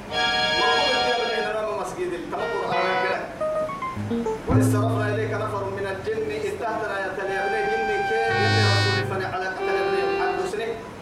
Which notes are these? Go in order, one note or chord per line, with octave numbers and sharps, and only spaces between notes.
A#4 D#5 F#5 D6 F6 G#6
A#4
F#3 B4
D#5
D#5
C#6
C6
G#2
A#3
A4
A2 C4
G5
G#2 C3 F#4
F4 G4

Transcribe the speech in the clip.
من قوم الدي أبنه نرام مسجد تم قرآن قرأ وإذ صرفنا إليك نفر من الجن إذ تهتنا يتلي أبنه جن كي يلي رسول فني على قتل أبنه عبد سنك